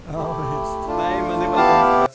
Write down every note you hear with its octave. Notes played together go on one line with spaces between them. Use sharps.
A3 E4 G4
A3 D4 F4
B3 E4 G4 F5 A5